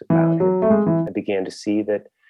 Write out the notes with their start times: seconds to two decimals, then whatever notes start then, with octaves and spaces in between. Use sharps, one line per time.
0.10 E3
0.40 F#3
0.62 A3
0.70 G#3
0.87 E3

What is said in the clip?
about him, I began to see that